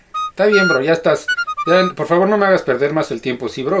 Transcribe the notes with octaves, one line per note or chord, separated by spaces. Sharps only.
D#6
F6
F#6
F6
D#6
D6
D#6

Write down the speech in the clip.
está bien, bro, ya estás. Ya, por favor, no me hagas perder más el tiempo, sí, bro.